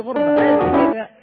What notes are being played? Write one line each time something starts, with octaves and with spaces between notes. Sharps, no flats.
D4 D5
D4 G#4 A#4
E2 F3 F#4 D#6
C#4 D4 E4 G4